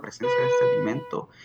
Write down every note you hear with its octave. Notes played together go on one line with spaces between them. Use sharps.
B4